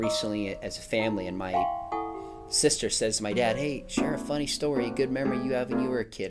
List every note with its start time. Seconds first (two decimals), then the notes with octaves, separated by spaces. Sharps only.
0.03 D#5 A#5 C#6 D6 E6
1.00 E4 A#4 A5
1.53 E5 F5 G5 G#5 C6 C#6
1.92 E4 A4 F#5 G#5 C#6 D#6
2.14 G4
3.32 F#3
3.45 C5 C#5
3.97 A3 B3 C#4 D4 E4 F#4
4.76 A#3 C4 D4 F#4 A#4
5.25 G#3 A3 G4 G#4
5.71 A3 D4 F4 G#4 A#4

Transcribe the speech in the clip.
recently as a family, and my sister says to my dad, Hey, share a funny story, a good memory you have when you were a kid.